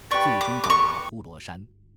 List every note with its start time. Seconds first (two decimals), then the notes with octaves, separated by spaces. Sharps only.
0.11 G4 B4 D5 C#6
0.41 D6
0.64 D6
0.70 C#6